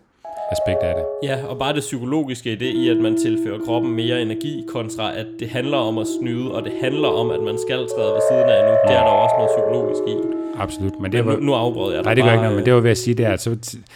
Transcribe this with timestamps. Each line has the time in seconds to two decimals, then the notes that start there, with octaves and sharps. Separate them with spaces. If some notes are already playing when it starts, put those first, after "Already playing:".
0.25 E5 G#5
0.37 D#5 F#5
0.49 D#5 F#5
0.61 C#5 E5
0.72 G#4
2.64 E4
2.75 E4
2.99 E4
3.60 E4
4.55 E4
5.42 D#4
5.51 E4
5.64 E4
5.75 D#4
5.87 E4
6.00 F#4
6.45 D#4
6.58 E4
6.70 F#4
6.83 G#4
6.94 F#4 A4
7.90 A4 C#5
8.02 C5 D#5
8.14 C5 D#5
8.26 C#5 E5
8.38 C#5 E5
8.51 C#5 E5
8.62 C5 D#5
8.74 C#5 E5
8.87 F#5 A5
8.98 E5 G#5
9.10 D#5 F#5
9.22 C5 D#5
9.34 A4 C#5
9.46 G#4 C5
9.58 G#4
9.70 F#4
9.82 D#4
10.06 E4
10.18 D#4
10.30 D#4
11.26 E4
11.38 D#4
11.50 E4
11.61 D#4
11.68 F#4
11.73 E4
11.85 F#4
11.97 F#4
12.09 F#4
13.18 E4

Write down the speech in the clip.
aspekt af det. Ja, og bare det psykologiske i det, i at man tilfører kroppen mere energi, kontra at det handler om at snyde, og det handler om, at man skal træde ved siden af nu. Mm. Det er der jo også noget psykologisk i. Absolut. Men det var, nu, nu afbrød jeg dig Nej, det gør ikke noget, men det var ved at sige, det er, at så til,